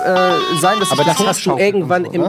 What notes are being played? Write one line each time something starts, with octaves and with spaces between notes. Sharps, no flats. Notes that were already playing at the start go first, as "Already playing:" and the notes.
Already playing: F#5
G4
G4
F#4
G4
F#4
D4
C4